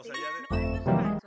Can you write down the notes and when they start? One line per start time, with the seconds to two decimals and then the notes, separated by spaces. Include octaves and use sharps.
0.14 C#6 A#6
0.51 G1 F2 A3 E7
0.86 C3 D#3 E3 F#3 G3 A#3
1.05 G#3